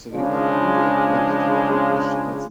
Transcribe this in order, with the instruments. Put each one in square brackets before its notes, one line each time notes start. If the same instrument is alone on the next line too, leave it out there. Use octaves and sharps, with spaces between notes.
[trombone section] C#3 F3 G#3 D4